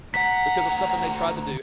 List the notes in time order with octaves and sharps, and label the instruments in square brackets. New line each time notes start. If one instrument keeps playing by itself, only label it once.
[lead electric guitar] D2 F#5 [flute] A#5 [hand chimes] B6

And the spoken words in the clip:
because of something they tried to do.